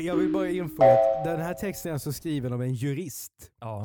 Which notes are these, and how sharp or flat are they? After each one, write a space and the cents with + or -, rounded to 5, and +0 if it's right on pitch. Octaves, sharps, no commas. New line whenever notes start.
D#4 +0 F#4 +0
C#5 -35 E5 +0 G5 -30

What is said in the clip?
Jag vill bara infoga att den här texten är alltså skriven av en jurist Ja.